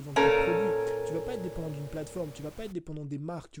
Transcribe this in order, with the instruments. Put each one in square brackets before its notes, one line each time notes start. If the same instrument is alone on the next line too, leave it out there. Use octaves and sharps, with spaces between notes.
[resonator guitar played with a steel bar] A#2 C#4 A4 A#4